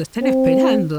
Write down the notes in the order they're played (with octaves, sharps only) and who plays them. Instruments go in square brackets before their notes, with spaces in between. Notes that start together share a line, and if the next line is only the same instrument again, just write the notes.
[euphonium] C4